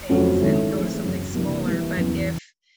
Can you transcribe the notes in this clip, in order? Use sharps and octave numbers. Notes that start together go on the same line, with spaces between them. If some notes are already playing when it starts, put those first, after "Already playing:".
F2 C#3 F#3 A3 C#4
D#3 G#3 C#4 E4 A4
E3 A3 C4 E4 G#4
F#2 C#3 F#3
C3 E3 G3 A#3 D4
E3 G3 A#3
E2 C#3 E3